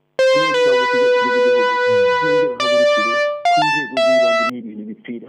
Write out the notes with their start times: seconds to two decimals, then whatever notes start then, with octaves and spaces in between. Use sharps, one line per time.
0.19 C5
0.54 B4
2.60 D5
3.45 F5
3.62 A5
3.97 E5